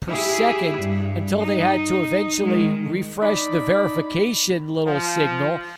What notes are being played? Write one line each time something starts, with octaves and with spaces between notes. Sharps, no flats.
E4 G4 G#4
G2
D#4
D#3 G#3
D#4 D5 B5
F3